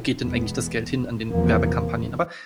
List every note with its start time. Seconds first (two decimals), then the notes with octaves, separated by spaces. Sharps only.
0.22 E2 B2 G#3 B3
1.32 E2 C3 F3 A#3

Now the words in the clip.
geht denn eigentlich das Geld hin an den Werbekampagnen? Aber